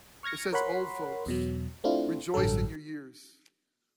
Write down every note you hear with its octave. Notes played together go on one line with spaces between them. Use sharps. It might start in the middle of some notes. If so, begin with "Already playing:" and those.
C#6 F6 G#6 A#6 C#7
A#4 C#5 F#5 B5 C6
E2 B2 F#3
A3 C4 D4 E4 F4
A1 G2 D3 F#3 A4